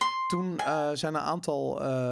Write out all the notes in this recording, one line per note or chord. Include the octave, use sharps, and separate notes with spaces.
C6
G#5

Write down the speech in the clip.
Toen zijn een aantal